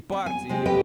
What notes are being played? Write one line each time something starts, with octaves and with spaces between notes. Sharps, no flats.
B3
G#5
C3 G#3 G4
G4 A4 B4 D#5 G5